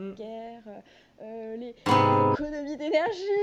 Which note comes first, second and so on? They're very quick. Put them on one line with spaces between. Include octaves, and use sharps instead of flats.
G#2 B3 C3